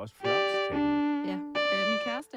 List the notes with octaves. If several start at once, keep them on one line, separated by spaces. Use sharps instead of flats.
G4 D5
D4
D5